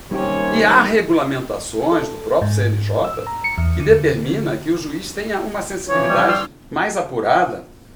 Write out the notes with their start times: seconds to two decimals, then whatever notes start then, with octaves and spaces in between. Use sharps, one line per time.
0.11 D#2 C3 G3 C#4 G4 C#5
1.92 A4
2.42 G#2
3.05 E6
3.27 A#5
3.44 C#7
3.58 E2
3.80 D3
5.88 E3 F3 C#5
6.10 G3
6.28 C6 E6 F6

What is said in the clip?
E há regulamentações do próprio CNJ que determina que o juiz tenha uma sensibilidade mais apurada,